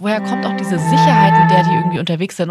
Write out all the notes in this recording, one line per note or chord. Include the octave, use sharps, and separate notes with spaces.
G3 C4
E3 A4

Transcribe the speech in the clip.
Woher kommt auch diese Sicherheit, mit der die irgendwie unterwegs sind?